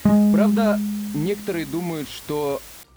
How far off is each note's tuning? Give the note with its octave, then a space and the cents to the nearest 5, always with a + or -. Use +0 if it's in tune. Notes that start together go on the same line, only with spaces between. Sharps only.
G#3 -5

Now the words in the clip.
Правда, некоторые думают, что